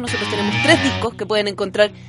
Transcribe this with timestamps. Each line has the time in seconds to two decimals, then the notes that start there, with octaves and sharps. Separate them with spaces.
0.08 G#2
0.52 A#2
0.75 F#2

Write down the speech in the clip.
Nosotros tenemos tres discos que pueden encontrar